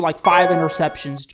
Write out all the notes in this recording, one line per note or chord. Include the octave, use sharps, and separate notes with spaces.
C#6
C#5
F#5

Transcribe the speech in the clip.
like five interceptions